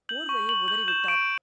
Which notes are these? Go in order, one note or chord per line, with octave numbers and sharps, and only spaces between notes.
G6 F#7
C#6
C#6 F#7
G6 F#7
G6 E7
C#6 D7